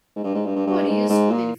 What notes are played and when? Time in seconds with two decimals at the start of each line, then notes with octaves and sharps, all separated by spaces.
0.16 G#2
0.24 G2
0.34 G#2
0.45 G2
0.56 G2
0.67 G2
0.88 G#2
1.09 G#2
1.30 A#2